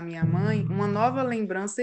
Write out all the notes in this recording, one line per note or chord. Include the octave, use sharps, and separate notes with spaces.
A#2 D#3 F3